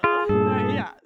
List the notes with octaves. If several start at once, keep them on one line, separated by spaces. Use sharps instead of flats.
F4 G#4
G2 A#2 A4